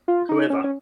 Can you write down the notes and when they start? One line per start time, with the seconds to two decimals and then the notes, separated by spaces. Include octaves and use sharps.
0.08 F4
0.29 D#4
0.50 C#4
0.64 C#4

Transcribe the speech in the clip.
whoever